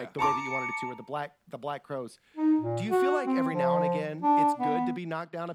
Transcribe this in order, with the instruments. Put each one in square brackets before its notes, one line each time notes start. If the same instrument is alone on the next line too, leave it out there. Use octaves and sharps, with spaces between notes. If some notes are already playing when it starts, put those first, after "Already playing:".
[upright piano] A5 A#5 D6 [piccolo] C#7
[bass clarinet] D#4
A#2
F#4
C4
F3
D4
B3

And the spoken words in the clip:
like the way that you wanted it to, or the black the black crowes, do you feel like every now and again it's good to be knocked down a